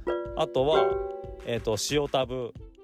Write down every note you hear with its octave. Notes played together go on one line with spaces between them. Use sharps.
F4 B4 D5
F#4 G4 B4 C#5 G5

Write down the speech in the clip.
あとは、えっ、と、塩タブ